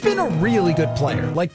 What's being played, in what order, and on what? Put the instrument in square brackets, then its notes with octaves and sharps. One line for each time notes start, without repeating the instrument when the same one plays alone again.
[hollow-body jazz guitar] C#2 A#3 B4
[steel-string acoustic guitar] E2 G5 [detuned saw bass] A#2
[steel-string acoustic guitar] E3 D#4 F4
[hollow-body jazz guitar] D#3 B3 [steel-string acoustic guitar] D4